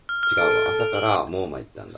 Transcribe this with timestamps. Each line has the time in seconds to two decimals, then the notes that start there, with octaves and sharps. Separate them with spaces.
0.09 F6
0.23 F6
0.38 A4 D7
0.51 D7
0.66 F6
0.80 F7
0.95 F#7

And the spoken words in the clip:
ら。違うわ、朝からモーマ行ったんだ。